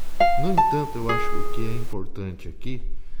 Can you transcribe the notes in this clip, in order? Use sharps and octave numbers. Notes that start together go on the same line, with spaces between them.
F5
A5
G#4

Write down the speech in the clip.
No entanto, eu acho que o que é importante aqui